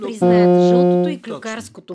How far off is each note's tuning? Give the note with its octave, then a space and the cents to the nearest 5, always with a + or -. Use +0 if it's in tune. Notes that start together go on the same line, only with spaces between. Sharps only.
F3 +30